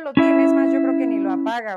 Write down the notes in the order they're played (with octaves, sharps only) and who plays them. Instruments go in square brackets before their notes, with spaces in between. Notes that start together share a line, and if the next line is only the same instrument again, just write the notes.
[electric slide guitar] C#4 E4 E5